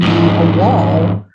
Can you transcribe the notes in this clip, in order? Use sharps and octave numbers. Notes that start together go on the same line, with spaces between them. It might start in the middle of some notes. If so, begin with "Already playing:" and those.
F2 G#2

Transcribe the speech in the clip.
be a wall